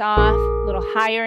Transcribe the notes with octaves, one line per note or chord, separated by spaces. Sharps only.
A#1 G#4 A#4 D6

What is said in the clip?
off a little higher